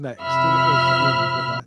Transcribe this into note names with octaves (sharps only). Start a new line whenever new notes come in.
F2 C3 E5 B5 F6